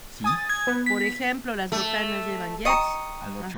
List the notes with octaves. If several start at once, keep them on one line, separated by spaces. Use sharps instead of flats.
G#5 D#6 A6
G#6
B3
B6
A3
D#5 G5 A#5 C#6 D#6